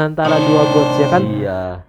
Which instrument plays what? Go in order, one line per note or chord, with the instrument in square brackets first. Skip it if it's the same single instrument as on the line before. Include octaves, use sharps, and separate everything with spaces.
[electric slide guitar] A2 C3 C#5 [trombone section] D#3 D4 [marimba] D#4 [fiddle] C5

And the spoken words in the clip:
antara dua gods ya kan. Iya.